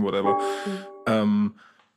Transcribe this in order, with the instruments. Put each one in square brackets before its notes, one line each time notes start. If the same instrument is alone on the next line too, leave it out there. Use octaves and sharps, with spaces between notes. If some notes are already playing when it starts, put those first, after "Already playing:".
[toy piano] D4 G4 D5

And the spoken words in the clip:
Whatever. Mhm. Ähm,